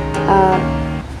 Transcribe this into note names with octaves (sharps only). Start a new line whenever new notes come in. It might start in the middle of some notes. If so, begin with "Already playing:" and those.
Already playing: D#3 G#3 C#4 A#5
D#3 G#3 C#4
D#3 A#3 C#4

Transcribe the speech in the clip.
Um,